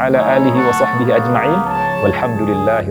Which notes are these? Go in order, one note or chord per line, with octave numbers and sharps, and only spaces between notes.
D#4 E4 G#4 C#5 A#5
F#5 A5 C#6
A#3 B3
C#5 A5
G#4